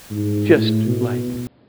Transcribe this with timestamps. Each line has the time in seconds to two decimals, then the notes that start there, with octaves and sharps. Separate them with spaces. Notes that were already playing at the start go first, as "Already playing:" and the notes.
0.10 G#2
0.48 A2
0.86 B2